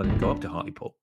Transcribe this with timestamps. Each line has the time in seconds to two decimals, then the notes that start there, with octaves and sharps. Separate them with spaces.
0.03 G3
0.10 D3
0.16 E4
0.22 D4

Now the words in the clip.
I didn't go up to Hartlepool.